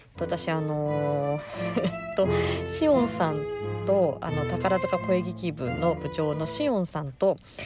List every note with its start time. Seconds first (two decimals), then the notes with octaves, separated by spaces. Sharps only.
0.16 F2 D3 F3 B4
0.50 A4
0.85 G#2 E3 B4
1.20 D5
1.54 A2 F3 D5
1.87 E5
2.23 F2 C3 E3 G#4
2.56 A4
2.91 A2 E3 F4
3.25 G#4
3.59 G#2 F3
4.28 E2 B2 A4
4.63 C5
4.96 A2 F3
5.65 E2 D3 F3 F5
5.99 B4
6.34 A2 E3